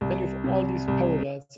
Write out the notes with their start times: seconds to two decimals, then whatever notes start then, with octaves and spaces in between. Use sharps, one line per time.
0.01 C2
0.44 C3
0.88 C2